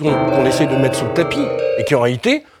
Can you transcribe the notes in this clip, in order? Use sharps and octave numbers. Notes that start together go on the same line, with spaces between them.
E2 C3 D#3 A4 B4
B4 C#5
D#5
C5 D5
C#5 D#5
G#4 A#4
A4 B4
A#4 C5
C5 D5